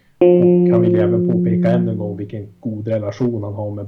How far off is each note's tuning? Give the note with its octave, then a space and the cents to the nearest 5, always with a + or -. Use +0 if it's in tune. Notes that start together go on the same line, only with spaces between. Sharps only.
F3 +25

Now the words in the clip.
Och han vill ju även påpeka än en gång vilken god relation han har med